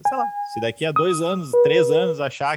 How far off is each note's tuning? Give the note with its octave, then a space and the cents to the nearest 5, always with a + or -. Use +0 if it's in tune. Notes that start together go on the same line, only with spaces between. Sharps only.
G#5 -25
D#6 +20
B4 -35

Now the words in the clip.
sei lá, se daqui a dois anos, três anos achar